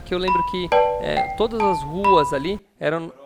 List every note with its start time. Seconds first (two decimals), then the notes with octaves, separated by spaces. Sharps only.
0.28 B5
0.72 B4 D5 G5 A5
1.17 G5
1.60 A5
2.04 B5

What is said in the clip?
Que eu lembro que é, todas as ruas ali eram.